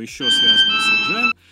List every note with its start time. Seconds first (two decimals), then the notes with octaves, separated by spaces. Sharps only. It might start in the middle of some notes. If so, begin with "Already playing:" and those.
0.24 G6
0.72 E6